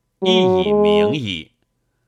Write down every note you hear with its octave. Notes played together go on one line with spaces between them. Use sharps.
F#3
G#3